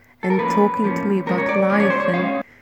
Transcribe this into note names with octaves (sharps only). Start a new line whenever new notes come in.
A4
A#4
A2 F3 A#3 C#4 B4
A2 F3 A#3 C#4
A#2 F3 G#3 C#4 A#4
C#5
D5
A#2 F3 G#3 C#4 D5
C#5
C5
C#5
B2 G#3 C#4 F5